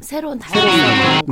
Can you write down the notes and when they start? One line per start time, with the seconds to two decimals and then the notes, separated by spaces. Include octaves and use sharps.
0.55 F#4
0.68 F#4 C#5
0.86 C4
1.03 D#3 G#4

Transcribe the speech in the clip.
새로운 다양성으로 온 거죠.